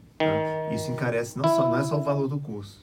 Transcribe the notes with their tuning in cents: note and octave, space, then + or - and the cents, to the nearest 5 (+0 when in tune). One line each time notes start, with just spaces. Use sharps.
D#3 +20
E4 +5